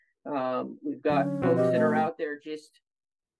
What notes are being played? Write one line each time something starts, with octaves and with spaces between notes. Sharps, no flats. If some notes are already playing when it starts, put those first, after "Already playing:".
D3 F#3 C#4 D4
B2 F3 C4 F#4 B4
G4 D#5
A3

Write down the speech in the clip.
Um, we've got folks that are out there just